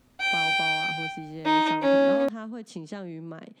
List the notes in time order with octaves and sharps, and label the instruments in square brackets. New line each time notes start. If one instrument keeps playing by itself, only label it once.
[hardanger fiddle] G5
D#4
C#4